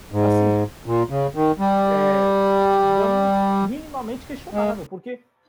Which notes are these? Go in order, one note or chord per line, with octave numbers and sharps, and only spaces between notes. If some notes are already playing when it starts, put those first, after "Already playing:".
G#2
A#2
C#3
D#3
G3
G#3